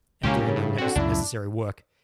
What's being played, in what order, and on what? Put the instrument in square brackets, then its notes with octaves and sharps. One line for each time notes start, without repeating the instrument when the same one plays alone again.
[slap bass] C#2 A2 [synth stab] A#3 C#4 G4
[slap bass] G2 [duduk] C#3
[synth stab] A2
[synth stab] D3 F#4 [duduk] C4
[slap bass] C#2 F#2 F#3 [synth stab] D4 [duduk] E4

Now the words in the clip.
and doing the necessary work